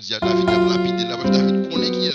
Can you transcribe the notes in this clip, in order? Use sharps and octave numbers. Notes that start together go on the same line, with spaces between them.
F#3 F4
F4
G3 C4
F#3 B3